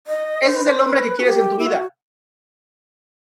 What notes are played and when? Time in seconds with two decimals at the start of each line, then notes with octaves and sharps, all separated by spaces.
0.07 D#5
0.46 C5
0.56 B4
0.65 C5
0.88 B4
1.20 F#4
1.27 G4
1.59 E4
1.66 F#4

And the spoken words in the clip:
¿Ese es el hombre que quieres en tu vida?